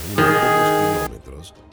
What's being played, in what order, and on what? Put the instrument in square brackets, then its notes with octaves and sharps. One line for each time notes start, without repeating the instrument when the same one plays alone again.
[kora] D#3 [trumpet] G#4